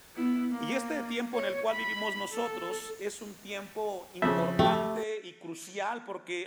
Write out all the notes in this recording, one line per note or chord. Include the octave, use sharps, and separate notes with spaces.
B3 E4
A#3
C#5
B5
A4
F2 C#3 E5
A3 G4